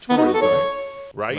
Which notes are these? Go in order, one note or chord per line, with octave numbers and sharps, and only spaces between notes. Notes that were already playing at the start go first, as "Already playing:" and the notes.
B3
D#4
F#4
A4
C#5